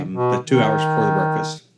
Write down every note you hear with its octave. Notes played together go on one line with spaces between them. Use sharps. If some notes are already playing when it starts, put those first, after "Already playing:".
B2
D#3